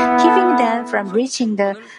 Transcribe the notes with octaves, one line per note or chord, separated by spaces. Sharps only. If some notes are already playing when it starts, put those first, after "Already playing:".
Already playing: B3 E4
A4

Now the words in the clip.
keeping them from reaching the